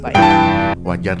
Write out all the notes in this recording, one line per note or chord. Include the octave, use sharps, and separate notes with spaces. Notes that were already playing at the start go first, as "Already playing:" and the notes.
G2 E3 G5 A5
G5